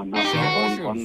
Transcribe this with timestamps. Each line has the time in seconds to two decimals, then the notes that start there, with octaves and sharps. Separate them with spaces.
0.16 D#4
0.25 G4
0.33 D#3
0.42 F#4